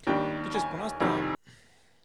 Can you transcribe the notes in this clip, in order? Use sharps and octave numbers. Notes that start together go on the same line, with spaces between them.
D#2 D#3 G3 D4 G5
G#5
F2 C3 D#3 G3